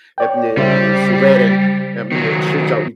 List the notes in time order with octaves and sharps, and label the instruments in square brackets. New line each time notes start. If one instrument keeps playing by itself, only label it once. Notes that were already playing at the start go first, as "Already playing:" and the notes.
[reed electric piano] C#5 D5 G5
[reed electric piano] C#3 C5 E5 [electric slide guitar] G3
[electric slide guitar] D#3 F#3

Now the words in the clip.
e, suweren krzyczał i